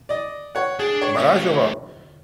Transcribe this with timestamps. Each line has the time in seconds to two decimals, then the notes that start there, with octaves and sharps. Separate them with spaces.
0.09 D5 D#5
0.55 C#5 F#5
0.79 D4 G#4
1.02 C#5
1.18 A3 C#4